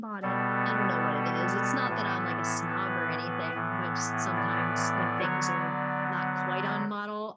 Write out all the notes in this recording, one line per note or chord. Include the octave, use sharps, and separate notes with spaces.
B2 G3 B3 A4
A2 E3 B3
B4
A2 E3 B3
D5
D3 F#3 B3 C#5
D5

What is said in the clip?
bought it. I don't know what it is. It's not that I'm like a snob or anything, but just sometimes when things are not quite on model,